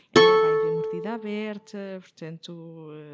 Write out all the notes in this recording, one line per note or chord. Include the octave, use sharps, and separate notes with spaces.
A4 C#6